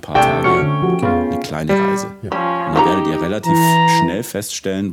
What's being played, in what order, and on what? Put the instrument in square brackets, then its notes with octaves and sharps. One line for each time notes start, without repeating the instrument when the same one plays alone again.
[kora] C3 A3 D4 [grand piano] G5
[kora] C#4 C#5 [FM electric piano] F#4 F6 C#7
[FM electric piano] D3
F3 F#4 G4
[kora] C#3 F4 [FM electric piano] B3
[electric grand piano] G3
[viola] F3 C#4 [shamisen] G3
[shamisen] C#3 F4 A#5 [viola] D#4 G4
[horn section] E3 [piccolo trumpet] A#5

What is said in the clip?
paar Tage Genau. eine kleine Reise. Ja. Und dann werdet ihr relativ schnell feststellen,